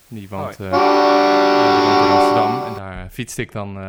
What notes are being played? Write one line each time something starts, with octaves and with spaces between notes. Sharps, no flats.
G3 D4 F#4